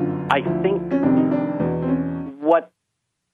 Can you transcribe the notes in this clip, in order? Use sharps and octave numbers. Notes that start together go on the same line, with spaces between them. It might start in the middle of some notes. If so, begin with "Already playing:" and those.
Already playing: G1 F#2 D3 F4
D2 D3 F3 E4
C#4
F1 F2 C3 D#3 D4
D#4
D4
E2 B2
C4
C#4